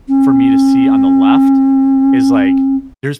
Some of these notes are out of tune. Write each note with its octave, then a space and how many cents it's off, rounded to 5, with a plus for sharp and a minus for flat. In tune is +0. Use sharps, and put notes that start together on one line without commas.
C#4 -45